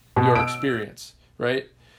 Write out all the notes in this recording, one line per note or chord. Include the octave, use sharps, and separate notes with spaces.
B2
E6 D7